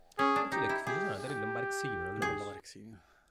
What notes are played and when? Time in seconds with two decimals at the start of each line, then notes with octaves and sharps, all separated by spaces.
0.18 C#4 G#4
0.36 D4
0.52 D#4 G4
0.69 E4
0.86 G4 G#4
1.20 G4
2.22 G#4